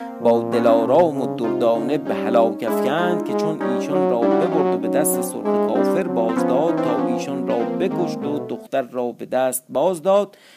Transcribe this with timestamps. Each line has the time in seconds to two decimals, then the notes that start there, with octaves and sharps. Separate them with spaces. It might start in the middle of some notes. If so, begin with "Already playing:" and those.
Already playing: A#3 C4
0.21 A#2
0.52 B3 C#4
0.67 C4 D4
0.83 B2
1.14 C#3
1.44 C3 D#4 F4
1.75 D3 C#4 D#4
2.05 G3 C#4 D#4
2.67 G#3 D4 E4
2.98 G#3 D#4 F4
3.29 G#3
3.60 G3 C#4 D#4
3.91 F#3
4.21 G3 D4 E4
4.31 E4 F#4
4.41 F4 G4
4.52 F#3 C#4 D#4
4.83 F#3
5.13 C4 D4
5.45 G#3 D4 E4
5.75 G3 C4 D4
6.06 F#3
6.29 C4
6.36 F3 B3 C#4
6.67 E3 C#4 D#4
6.77 C4 D4
6.88 C4 D4
6.98 F3 B3 C#4
7.29 F#3
7.49 B3
7.59 F3 A#3 C4
7.91 D#3 G#3 A#3
8.22 B2 A3 B3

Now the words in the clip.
با دلارام و دردانه به هلاک افکند که چون ایشان را ببرد و به دست سرخ کافر بازداد تا ایشان را بکشت و دختر را به دست بازداد